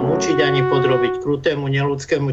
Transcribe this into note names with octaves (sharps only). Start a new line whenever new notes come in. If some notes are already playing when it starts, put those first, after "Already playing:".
Already playing: F#2 F#3 A3
F#4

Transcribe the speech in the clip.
mučiť ani podrobiť krutému, neludskému